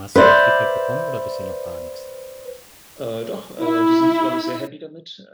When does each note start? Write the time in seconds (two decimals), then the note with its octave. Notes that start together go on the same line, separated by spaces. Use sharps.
0.15 B4 C5 D5 E5
3.61 E4